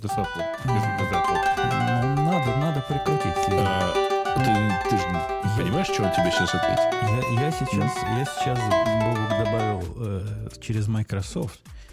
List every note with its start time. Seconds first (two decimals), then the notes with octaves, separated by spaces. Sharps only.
0.09 G4
0.24 B4
0.39 E4
0.53 D5
0.68 G4 B5
0.83 C5
0.98 C5
1.13 G4 D6
1.24 C6
1.28 G4
1.35 A5
1.43 C5 G5
1.57 G4 F#5
1.71 C5 E5
1.80 F#5
1.87 C5
2.02 G4
2.17 G4
2.32 C5
2.46 G4 E5
2.61 D5
2.77 D5
2.91 G4
3.06 G4
3.20 D5
3.36 G4
3.51 G4
3.65 B4
3.81 D5
3.95 G4
4.10 G4
4.25 G4 F#5
4.40 C5
4.47 G5
4.55 C5
4.69 G4 A5
4.81 A5
4.85 G4
4.91 G5
4.99 C5
5.14 G4 E5
5.29 G4
5.43 B4
5.58 D5
5.73 G4
5.88 G4
6.03 E4 F#5
6.15 G5
6.18 E4
6.25 G5
6.33 B4 F#5
6.48 D5 F#5
6.63 E4
6.77 E4
6.92 F#4
7.07 C5
7.22 C5
7.37 F#4
7.52 F#4
7.67 C5
7.81 F#4
7.87 C6
7.96 F#4 B5
8.06 A5
8.12 B4 G5
8.26 D5 F#5
8.37 F#5
8.40 F#4
8.55 F#4 B5
8.70 E4 C6
8.86 E4
9.00 A4
9.15 D5
9.30 E4
9.45 E4
9.59 F#4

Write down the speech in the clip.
With Apple. With, with Apple. Ну, надо, надо прикрутить. А, ты, ты же я, понимаешь, что он тебе сейчас ответит? Я, я сейчас, mm. я сейчас Бобук добавил э, через Microsoft,